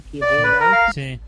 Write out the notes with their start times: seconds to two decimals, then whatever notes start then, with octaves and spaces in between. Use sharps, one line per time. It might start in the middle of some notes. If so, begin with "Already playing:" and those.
0.22 D5
0.44 B4
0.60 A#4
0.72 F5